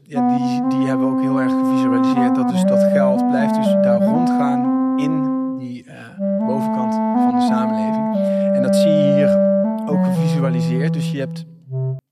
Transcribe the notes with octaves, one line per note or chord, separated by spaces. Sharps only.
B3
B3
C4
B3
C4
B3
F#3
G3
G3
B3
A3
G3
G3
A3
B3
C4
G3
A3
B3
B3
A3
G3
G3
A3
F#3
E3
E3
C3